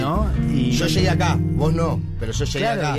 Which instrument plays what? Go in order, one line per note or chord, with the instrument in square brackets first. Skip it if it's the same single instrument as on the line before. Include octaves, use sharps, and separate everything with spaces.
[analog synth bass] G1 [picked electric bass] C2
[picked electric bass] C#3 E3 A#3
D#3
[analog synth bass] F#2 [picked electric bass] C3 D#3 F3
[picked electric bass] A#1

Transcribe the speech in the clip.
¿no? y Yo llegué acá, vos no, pero yo llegué claro acá.